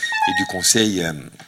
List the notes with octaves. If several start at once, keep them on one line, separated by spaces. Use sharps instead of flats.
A#6
A5
G#5
A#6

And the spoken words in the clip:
et du Conseil euh,